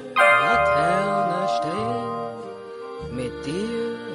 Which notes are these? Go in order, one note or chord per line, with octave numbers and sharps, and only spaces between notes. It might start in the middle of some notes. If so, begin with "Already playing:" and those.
D5 F5 G5 C6 D#6